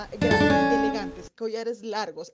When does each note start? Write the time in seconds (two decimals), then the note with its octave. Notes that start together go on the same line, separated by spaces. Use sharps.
0.21 D4
0.31 A4
0.40 D4
0.50 C#4